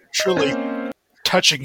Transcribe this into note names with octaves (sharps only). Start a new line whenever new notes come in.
D#5
C5
C#4
C4
A#3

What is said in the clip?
Truly touching